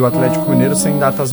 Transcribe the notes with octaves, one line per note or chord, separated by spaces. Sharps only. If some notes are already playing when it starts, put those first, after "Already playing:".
E3 D#4
F#3 D#4
G3 C#4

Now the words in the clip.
o Atlético Mineiro sem datas